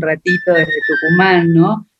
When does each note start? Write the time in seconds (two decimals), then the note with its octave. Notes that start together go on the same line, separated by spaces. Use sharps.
0.27 A6
0.54 A#6
0.70 A#6
0.82 A6
0.92 G6
1.04 A6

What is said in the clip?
ratito desde Tucumán, ¿no?